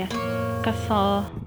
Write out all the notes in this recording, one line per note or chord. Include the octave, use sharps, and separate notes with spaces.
F2 A2 A#3 C#5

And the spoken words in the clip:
ya, kesel,